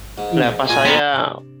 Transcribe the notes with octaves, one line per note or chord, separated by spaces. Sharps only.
G#2
A#2 F#4 G#5
B3 C4 A#4